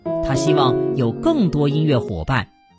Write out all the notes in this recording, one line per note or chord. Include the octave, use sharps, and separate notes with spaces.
E3 E4
C#3 E4
F#4
C#3
A#3
A#3
B2
F#3 G#4
G#4